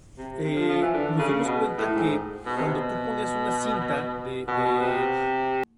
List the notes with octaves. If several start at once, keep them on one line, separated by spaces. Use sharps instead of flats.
C3
C3
F3
F3
E3
D3
C#3
B2
A2
G#2
B2
C3
B2
B2
B2
C3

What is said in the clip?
Eh, nos dimos cuenta que cuando tú ponías una cinta de, de,